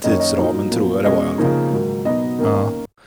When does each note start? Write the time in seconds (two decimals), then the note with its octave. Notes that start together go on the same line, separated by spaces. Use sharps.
0.04 F#2 D#3 A#3 C#4 D#5
0.12 C#5
0.20 D#5
0.38 A#2 F#3 A#3 D#4
0.71 A#2 F3 B3
1.04 B2 G#3 C#4 D#5
1.38 C#3 F3 A#3 D#4
1.72 G#2 D#3 F#3
2.05 B2 F#3 B3 D#4 D#5
2.39 D#3 A#3 C#4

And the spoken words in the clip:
tidsramen tror jag det var i alla fall. Ja.